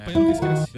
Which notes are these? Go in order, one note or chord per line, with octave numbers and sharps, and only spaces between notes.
E4
F4
D#3 F#4